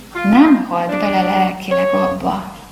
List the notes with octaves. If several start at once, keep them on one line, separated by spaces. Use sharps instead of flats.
F4
D4
C#5